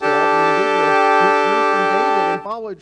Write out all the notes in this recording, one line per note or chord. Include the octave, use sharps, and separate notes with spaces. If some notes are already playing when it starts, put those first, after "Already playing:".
D4 G4 A4 G5 A5